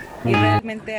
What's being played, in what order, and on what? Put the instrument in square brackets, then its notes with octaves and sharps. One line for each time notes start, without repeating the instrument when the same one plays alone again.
[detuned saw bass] A#2
[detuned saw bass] G#2 [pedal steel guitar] G#4